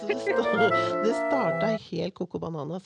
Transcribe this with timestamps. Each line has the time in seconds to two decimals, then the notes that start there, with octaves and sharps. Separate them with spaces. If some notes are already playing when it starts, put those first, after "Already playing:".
Already playing: E3
0.10 A2
0.29 A#3 C5
0.44 D5
0.50 A2
0.56 F5
0.70 F3 E5
0.90 D4 E5
1.09 A#3 E5
1.29 C3
1.49 E3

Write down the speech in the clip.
Så det, sta, det starta helt coco bananas.